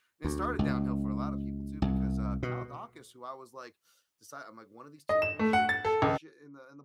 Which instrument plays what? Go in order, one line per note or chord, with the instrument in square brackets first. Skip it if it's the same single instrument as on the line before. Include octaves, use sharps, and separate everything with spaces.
[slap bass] D2
C#2
C2
B2
[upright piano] D#5
E7
A3
F#5
A6
A4
C#2